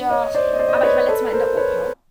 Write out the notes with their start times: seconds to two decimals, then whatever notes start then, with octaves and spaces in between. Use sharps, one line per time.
0.10 C#5 D#5
0.35 C5 D5
0.53 D#5
0.59 C5 D5
0.68 D#5
0.76 D5
0.83 B4 C#5
1.09 A4 B4
1.32 A#4 C5
1.57 B4 C#5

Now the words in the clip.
Ja. Aber ich war letztes Mal in der Oper